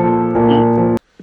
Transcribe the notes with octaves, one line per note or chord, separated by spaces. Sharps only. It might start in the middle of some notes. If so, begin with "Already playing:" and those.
Already playing: A#2 F3 A4
A#2
F3